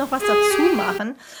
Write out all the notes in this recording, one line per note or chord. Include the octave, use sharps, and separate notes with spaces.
G#4
G4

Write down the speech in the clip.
noch was dazu machen.